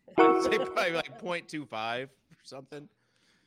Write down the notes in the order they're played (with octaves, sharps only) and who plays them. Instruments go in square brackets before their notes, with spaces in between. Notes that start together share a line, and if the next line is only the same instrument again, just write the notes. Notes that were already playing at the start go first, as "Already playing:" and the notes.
[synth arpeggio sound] E4 F#4 A#4 F#5 C#6 E6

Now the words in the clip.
I, Say probably like 0.25 or something.